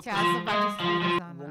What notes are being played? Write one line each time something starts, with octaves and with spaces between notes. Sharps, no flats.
F3
G#3
F3
F3